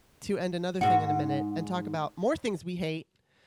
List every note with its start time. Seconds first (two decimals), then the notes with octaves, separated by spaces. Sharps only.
0.81 G#2 F#4